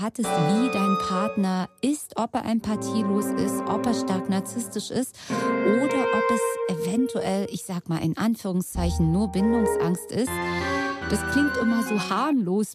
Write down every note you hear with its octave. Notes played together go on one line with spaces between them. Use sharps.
F#3 A3 C4 D4 B4
D#6
C#5
A2 G3 C4
C3 G#3 A#3 C5
A#4
D#2 G4 A#4
C#3 G#3 A4 A#4
F2 A5 C6
C#4 G4 B6
E2 G3 F#6
C4
F#6
F#3 G#5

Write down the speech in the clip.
hattest, wie dein Partner ist, ob er empathielos ist, ob er stark narzisstisch ist oder ob es eventuell, ich sag mal in Anführungszeichen, nur Bindungsangst ist. Das klingt immer so harmlos,